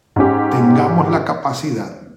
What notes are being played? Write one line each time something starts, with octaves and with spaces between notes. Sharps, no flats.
G#2 C#4 G4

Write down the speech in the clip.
Tengamos la capacidad